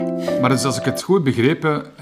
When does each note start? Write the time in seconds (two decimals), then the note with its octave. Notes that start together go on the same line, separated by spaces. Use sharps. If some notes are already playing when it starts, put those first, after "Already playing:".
Already playing: F3 C4 E4 E5
0.28 D5